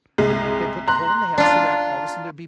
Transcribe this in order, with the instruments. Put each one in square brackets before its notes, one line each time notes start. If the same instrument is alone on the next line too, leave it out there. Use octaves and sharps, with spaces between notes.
[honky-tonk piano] C2 G#3
A#5 C6 F#6
[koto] D4 F4